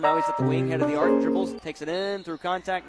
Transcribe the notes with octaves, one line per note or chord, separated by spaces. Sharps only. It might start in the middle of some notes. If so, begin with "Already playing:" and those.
D5 D#5 A#5 E6
C3 G4
D4
A#3 C#4 G#4 A#4 C5